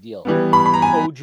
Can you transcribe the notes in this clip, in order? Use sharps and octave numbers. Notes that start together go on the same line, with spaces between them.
E3 G3 B3
B5
B5
A#5
G#5